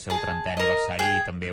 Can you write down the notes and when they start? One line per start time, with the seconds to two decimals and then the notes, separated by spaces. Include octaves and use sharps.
0.10 G#4 A5
0.57 A#4 D#5
0.99 G#4 G5